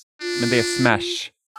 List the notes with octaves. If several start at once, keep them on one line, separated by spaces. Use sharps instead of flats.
D4 F4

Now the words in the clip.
men det är Smash.